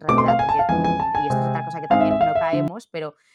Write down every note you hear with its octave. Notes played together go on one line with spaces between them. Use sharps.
B2 A3 C4 D6
C6
F5
G#5
A5
F5
F2 E3 G#3 B3 G#5
G#5
A5
G#5
C3 G#3 C4
G#2 G#3 C4 F5
E5
E5
F5
E5
D3